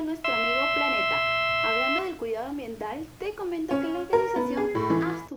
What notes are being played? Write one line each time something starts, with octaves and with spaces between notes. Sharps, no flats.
E5 C6 E6
C#4
A#4
B3
G#4
A2
E3